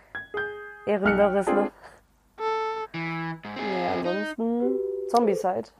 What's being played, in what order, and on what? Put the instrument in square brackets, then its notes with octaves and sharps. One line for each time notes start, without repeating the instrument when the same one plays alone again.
[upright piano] G#6
G#4 G6
B1 F6 F#6 C#7
G5
C4 D4 F4 G#4 A4 A5
[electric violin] A4
[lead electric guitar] E3
G#2
C4 G#4
D#4
[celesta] F#4 G4 B4
G#4 A4 B4 C5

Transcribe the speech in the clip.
Ehrenlörres, ne? Nee, ansonsten Zombicide.